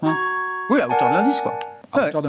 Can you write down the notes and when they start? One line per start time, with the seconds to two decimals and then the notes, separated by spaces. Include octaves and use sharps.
0.05 F#4 A#5 C#6 G#6
0.89 A#4 D5 F#5 G#5 A5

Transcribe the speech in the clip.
Hein. Oui, à hauteur de l'indice, quoi.